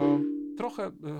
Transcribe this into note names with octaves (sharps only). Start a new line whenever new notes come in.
D4 E4 G4 A#4